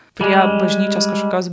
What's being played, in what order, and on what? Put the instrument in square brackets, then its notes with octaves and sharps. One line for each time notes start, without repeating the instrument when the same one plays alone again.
[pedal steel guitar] G3 G#3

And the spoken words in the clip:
prie bažnyčios kažkokios